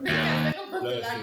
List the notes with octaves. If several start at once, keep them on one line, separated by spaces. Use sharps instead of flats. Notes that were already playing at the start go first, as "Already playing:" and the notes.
D#2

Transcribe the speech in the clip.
Me encanta lo- cómo lo te decidí.